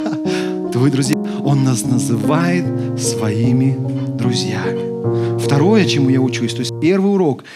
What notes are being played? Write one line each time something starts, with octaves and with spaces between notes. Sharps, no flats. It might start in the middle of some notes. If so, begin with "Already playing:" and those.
Already playing: D#4
F#3
F4
G#3
D#4
C#3
C4
A#2
A#3
C3
C#4
F#3
A#3
A#2
A#3
A#2